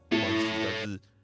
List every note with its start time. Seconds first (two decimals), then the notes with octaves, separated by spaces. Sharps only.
0.12 A2 A4 C#5